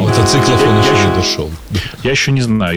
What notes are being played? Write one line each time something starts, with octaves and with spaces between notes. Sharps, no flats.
G#3 C4 E4 F#4